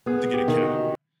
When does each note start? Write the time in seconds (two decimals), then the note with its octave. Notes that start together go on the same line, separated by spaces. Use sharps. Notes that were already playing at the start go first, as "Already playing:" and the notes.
0.06 B3 G#4
0.34 G4
0.48 D#3
0.62 F#4